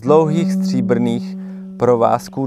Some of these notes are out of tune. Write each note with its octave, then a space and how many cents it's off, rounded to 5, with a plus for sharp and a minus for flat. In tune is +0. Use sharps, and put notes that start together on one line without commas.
F#3 +45